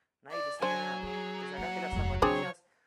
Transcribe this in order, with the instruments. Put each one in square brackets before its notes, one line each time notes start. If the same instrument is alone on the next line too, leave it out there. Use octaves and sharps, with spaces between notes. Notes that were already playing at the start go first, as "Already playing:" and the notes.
[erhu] D5
[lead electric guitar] F#3 [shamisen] D4 C5 [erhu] G#5
[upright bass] C#4 [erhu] G#4
[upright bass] A#3 [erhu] F#5
[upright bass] F1 D#2
[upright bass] C#3 [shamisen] C4 D4 G#4 [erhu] C#5